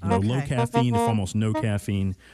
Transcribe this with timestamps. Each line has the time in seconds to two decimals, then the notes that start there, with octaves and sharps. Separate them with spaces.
0.11 A#3
0.58 A#3
0.74 A#3
0.91 A#3
1.54 D#4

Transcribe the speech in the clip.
You know, low caffeine, if almost no caffeine.